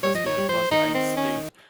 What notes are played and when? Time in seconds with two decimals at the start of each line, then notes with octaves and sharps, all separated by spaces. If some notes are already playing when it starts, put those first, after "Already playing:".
0.03 G3 C#5
0.14 F3 D#5
0.26 D#3 C#5
0.37 G3
0.48 F3 C5
0.71 D#3 D#4
0.94 C4
1.17 C#4